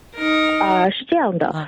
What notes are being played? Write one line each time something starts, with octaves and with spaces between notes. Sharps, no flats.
D#4 A#4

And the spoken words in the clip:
啊，是这样的。